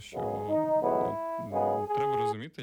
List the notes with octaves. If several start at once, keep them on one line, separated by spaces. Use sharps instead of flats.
F#2 C#3 G#3 B3 G#4
D#4
B1 A2 G#3 B3 E4
F#2 C#3 G#3 B3 G#4
G#4